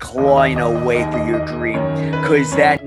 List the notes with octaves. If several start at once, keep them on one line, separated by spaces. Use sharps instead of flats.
D#2 D#3 D#5
D#5
D#5
D#5
D#2 D#3 D#5
D#5
D#5
F#2 D#3 C#5
B4
F#2 D#3 C#5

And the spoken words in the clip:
clawing away for your dream. Because that